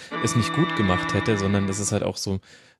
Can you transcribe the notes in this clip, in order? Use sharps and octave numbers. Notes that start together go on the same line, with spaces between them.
E3 D4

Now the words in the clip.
es nicht gut gemacht hätte, sondern es ist halt auch so